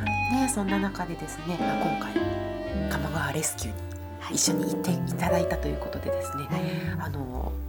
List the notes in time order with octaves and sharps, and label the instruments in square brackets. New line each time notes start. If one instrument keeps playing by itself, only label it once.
[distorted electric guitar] G#5
D#4
[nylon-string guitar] E2 A3 C#4 [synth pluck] G#3 C4 D#4 [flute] G5
[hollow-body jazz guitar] E4 [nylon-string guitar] F4 [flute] D#5
[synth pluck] D#3 G3 B3
[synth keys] F3 G3 D4 D#4 A#4 B4
C3 E3 F3
F#4 C#5 D5 E5
C#5
E6
D#3 E3 F#3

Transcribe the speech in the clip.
そね、そんな中でですね、まあ、今回鴨川レスキューに一緒に行っていただいたということでですね、はい、あの